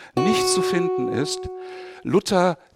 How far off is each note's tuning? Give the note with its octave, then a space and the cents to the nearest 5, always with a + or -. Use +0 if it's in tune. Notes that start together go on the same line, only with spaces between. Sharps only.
F#4 +0